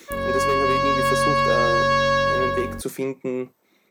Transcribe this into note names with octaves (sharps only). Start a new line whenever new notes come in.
F#1 C#5